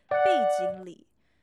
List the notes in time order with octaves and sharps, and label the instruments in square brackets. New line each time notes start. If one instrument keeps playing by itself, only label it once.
[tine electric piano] D5 [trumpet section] F#5